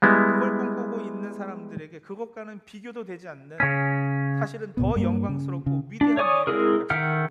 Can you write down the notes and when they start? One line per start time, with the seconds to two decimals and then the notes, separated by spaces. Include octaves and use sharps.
0.02 G3 G#3 B3 E4
3.60 C#3 C#4
4.77 C#2 A#2 B3
4.96 G2 A3 A#3
5.29 C#3
5.66 C#3
6.01 D4
6.17 C#5 D5 G#5 C#6 D#6
6.47 G#3 C4 E4 G#4 A#4
6.90 D#3 E5 F#5 G5 F6